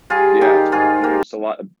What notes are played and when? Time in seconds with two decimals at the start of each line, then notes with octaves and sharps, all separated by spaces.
0.10 G3 F4 G#4
0.41 D#3 D#4 G4
0.72 G#2 F4 G#4
1.03 A#3 G4 A#4